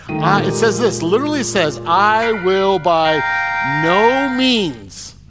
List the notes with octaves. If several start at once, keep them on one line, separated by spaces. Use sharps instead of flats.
D#3 A3 D#7
A#2 G#3 G4 A#4
F6 F#6 B6 C7 D7
F5 G5 A#5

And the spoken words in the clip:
I, it says this, literally says, I will by no means